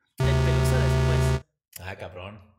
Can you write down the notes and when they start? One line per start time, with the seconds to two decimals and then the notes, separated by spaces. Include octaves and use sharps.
0.20 D2 C3